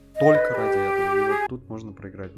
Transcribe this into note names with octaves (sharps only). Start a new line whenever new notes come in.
D#5
B4
G4
G#4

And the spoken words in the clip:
только ради этого. И вот тут можно проиграть.